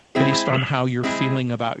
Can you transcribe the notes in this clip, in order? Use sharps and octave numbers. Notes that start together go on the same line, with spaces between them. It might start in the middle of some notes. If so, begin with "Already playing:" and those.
G#3 C4 E4 G#4
G#3 C4 E4 G#4